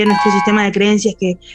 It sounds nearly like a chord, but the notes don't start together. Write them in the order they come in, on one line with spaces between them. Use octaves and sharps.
B5 G#5 G6 C#6 C#7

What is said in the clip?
de nuestro sistema de creencias que,